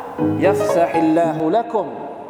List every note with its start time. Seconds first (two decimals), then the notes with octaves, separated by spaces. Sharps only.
0.18 G#2 D#3 B4
0.44 G#4
0.60 D#5
0.69 C#5
0.94 G#5
1.24 D#3